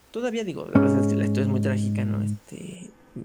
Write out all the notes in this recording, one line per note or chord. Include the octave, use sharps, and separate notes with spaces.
G#2 C#4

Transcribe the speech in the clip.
Todavía digo, la verdad es que la historia es muy trágica, ¿no? Este,